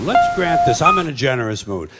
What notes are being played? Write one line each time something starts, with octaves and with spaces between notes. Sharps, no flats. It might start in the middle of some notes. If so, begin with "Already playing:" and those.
F5
D#6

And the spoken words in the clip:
Let's grant this. I'm in a generous mood.